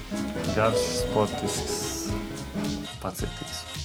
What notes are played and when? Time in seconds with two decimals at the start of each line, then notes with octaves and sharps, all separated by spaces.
0.11 G#3 C#4 E4
0.35 E2 B4 D5
0.48 C#5 E5
0.60 B2 A3 C#4 A4 C#5
0.72 B4 D5
0.85 E2
1.08 B2 A3 C#4
1.32 C#3 D5 F#5
1.44 E4 G#4
1.57 G#3 C#4 E4 F#4 A4
1.69 E4 G#4
1.81 C#3 E4
2.05 G#3 C#4 E4
2.30 C#3
2.54 E3 G#3 D4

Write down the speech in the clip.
Garš, sportisks, pacietīgs.